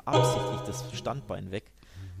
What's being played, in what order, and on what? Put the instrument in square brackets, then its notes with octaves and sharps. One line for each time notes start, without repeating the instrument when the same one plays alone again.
[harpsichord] D#4 G#4 B4